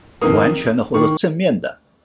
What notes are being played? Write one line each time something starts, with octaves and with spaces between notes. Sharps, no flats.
F2 D#3 A#3 D#6
D#3 A#3 C#6